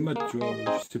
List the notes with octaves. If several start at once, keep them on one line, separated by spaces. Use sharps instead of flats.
A#3 G#4
G#3 D#5
C4 D#4 G#4